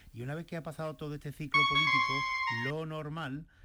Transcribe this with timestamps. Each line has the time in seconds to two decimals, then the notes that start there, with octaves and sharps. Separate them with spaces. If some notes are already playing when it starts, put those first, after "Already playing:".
1.54 C#6
1.75 C#6
1.87 C6
2.47 A#5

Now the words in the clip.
Y una vez que ha pasado todo este ciclo político, lo normal